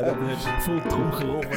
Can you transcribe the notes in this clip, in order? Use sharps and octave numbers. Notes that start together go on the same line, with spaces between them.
D#2 C3
B1 A5 D#6 A6 D#7 F#7
F#3 G#3 A3 A#4